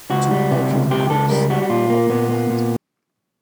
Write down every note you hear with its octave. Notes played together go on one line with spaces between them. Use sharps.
C#2 F#4
G3
C3
C#2
C#2 G4
C#2 A4
G3 A#4
G3 F#4
F#4
A#2 F4
A#3
A#2 B3
A#3
A#2